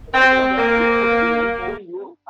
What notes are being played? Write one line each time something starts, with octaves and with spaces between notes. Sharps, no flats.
C4
A#3